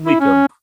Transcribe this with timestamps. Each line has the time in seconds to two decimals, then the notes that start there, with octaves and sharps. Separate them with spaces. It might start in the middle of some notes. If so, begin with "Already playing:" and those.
0.06 E4
0.21 C#4